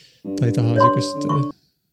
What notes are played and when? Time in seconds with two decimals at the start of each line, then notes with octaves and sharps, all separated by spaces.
0.24 G2
0.40 G2
0.76 C#5 C6
1.14 D3
1.29 C#6